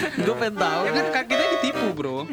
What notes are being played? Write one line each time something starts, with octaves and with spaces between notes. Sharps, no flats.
B2
D4 F#4 G4
D#3
F#4 C#5 D#5 E5
C3 G3 A#3 D#4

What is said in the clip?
Gue pengen tahu. Ya kan kita ditipu bro.